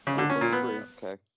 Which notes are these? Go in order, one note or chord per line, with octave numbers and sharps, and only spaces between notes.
C#3
D3
C#4
A#2
B3